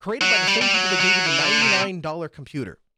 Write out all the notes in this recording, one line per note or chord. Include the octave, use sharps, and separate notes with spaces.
F#3
G3
G3
F#3
F#3
E3
D3
C3